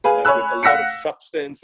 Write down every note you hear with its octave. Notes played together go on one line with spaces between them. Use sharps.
G#4 B4 F5 G#5
C#5 G#5 B5 E6 F#6
F5 F#5 E6 A#6 B6 C#7